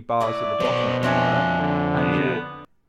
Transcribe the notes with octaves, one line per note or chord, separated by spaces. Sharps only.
F#3 A3 E4 D5
B2 D#3 F#3 B3 C5
F2 C4 D4 C#5 E5 G#5
D3
B3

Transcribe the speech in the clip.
bars at the bottom of the shirt, and Yeah. you're